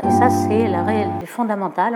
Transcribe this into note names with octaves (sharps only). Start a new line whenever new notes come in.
G2 A#2 G5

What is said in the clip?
Et ça, c'est l'arrêt fondamental.